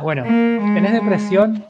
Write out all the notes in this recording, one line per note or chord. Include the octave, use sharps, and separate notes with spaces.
A#3
G#3
G#3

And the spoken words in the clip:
Bueno, ¿tenés depresión?